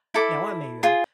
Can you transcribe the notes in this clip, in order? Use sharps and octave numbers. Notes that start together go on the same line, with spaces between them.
E4 A4 D6
F4 G#4